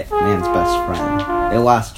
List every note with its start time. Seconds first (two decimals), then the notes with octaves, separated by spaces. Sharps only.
0.12 G#4
0.41 F4
0.99 D4
1.28 F4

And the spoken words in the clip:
man's best friend. They last